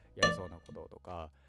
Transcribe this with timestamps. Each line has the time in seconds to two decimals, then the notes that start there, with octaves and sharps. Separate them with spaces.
0.23 D5